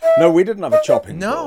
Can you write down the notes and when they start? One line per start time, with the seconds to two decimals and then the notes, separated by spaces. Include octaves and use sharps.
0.04 E5
0.72 D#5
0.88 D5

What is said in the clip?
No, we didn't have a chopping No.